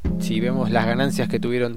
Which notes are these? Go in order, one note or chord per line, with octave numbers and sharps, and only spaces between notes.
F3 G#3